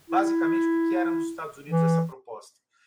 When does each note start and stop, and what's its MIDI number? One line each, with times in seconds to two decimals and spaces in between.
0.10 1.35 64
1.70 2.03 52